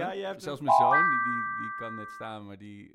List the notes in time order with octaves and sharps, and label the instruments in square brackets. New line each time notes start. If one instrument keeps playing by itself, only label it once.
[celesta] E5 F5 G5 G#5 B5 C6
D6 G6 B6